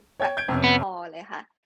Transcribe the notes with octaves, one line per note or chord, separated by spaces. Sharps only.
C#5 G5 G#6
G6 G#6 D7
F2 C3 C#4
B3